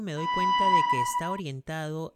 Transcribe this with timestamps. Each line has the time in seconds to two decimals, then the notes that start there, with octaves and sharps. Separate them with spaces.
0.19 B5